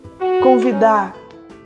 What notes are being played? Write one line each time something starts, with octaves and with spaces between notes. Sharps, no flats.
F#4
C#4 D#4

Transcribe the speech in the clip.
convidar